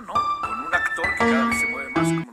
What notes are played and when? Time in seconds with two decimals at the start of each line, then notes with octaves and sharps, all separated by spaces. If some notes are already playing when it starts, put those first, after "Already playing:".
0.15 D6
0.43 E6
0.73 A6
1.04 B6
1.20 A#3
1.52 C#7
1.96 E3